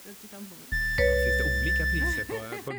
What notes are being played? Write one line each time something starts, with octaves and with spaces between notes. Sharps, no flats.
D#1 A6
C2 B4 C#5